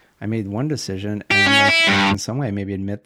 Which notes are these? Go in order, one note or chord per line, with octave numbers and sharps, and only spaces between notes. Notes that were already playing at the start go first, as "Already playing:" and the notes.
G4
C#4
E4
G2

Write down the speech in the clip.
I made one decision and I'm going to have to in some way maybe admit